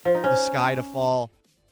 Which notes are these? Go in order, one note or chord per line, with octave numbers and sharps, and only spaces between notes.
F3
D#4
C#4